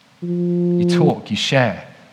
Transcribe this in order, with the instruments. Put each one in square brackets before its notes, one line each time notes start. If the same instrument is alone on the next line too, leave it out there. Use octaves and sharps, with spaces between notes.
[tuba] F3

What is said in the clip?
You talk, you share.